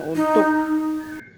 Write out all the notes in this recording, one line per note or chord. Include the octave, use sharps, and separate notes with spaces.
D#4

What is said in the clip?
untuk